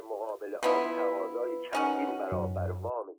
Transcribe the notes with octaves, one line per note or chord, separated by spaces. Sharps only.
F3 B3 E4 B4
D#3 C#4 F#5
F#2